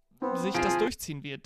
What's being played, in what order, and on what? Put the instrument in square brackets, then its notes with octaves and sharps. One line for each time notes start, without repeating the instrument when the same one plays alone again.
[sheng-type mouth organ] B3 [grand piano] C4
[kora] F3 F5 [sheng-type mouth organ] G#4 G#5 [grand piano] D7